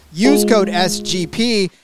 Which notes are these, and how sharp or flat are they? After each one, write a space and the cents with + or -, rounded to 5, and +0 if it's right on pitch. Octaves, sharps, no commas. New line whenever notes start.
G#3 +0 F4 +20